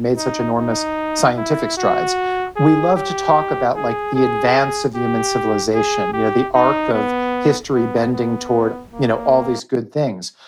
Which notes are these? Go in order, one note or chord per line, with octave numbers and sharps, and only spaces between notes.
D#4
D#4
E4
F#4
G#4
G4
G#4
G#4
G4
G#4
G4
D#4
B3
B3
B3
A#3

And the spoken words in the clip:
made such enormous scientific strides. We love to talk about like the advance of human civilization, you know, the arc of history bending toward, you know, all these good things.